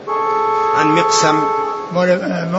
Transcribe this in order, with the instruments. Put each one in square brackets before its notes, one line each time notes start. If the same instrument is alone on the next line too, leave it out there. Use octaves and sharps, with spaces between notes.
[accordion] G#4 A4 C#6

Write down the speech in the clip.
عن مقسم. مولى